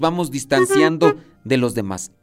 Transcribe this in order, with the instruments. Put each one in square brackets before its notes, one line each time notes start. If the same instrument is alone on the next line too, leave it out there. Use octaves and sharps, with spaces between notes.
[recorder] F#4
G4
F#4
G#4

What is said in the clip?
vamos distanciando de los demás.